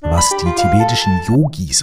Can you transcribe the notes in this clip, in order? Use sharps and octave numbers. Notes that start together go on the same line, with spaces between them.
D4
B5
G4
F4
F5
A4
A5